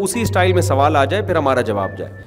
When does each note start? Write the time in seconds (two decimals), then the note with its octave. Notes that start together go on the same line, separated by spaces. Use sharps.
0.14 G2
0.51 C5
1.83 A6